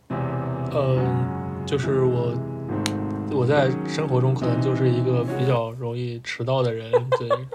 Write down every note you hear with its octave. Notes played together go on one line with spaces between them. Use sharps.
E1 E2 C3 E3 C4
F#2 C#3 G#3 C#4 F#4
C3 E3 G#3
G#1 G#2 D#3 A3 C4
D#3 F#3 C#4 G#4
C3 E3 C4 D#4
C#3 G#3 C#4 F#4 C#5